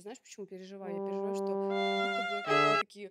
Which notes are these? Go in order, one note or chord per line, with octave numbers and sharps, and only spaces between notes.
G3
F5
D3 G#4 E5